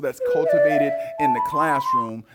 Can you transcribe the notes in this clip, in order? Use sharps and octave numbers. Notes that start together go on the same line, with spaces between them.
C5
B4
E5
D5
F5
E5
A5
B5
C6
B5
C6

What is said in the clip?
that's cultivated in the classroom.